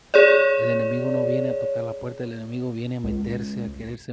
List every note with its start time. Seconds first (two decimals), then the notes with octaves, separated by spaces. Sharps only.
0.14 G#4 C#5 D5
3.04 C#2